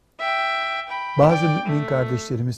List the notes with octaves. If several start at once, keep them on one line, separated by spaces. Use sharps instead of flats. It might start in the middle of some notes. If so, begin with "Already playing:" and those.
E5 G5
G5 B5
D5 G5
A3